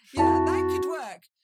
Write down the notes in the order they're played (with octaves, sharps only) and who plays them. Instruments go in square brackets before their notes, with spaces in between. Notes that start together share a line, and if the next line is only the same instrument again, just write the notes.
[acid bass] F2 [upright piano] E4 A5 [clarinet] F#4